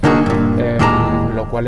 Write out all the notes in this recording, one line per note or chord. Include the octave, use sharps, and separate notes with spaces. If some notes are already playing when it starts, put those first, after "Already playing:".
D3 A#3 D#4 F#4 G#4
G2 A#2
D#2 A2 G#3 D5 A5 A#5